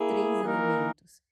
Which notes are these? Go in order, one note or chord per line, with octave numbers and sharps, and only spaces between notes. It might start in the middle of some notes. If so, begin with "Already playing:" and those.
Already playing: A#3 E4 G#4
E3 A#3 D#4 A#4